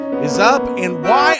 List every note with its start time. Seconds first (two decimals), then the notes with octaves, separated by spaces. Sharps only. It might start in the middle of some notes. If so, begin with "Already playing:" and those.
Already playing: C#4 D#4
0.12 B3
0.25 A#3
0.34 B3
1.03 F#4 B4 E5 G5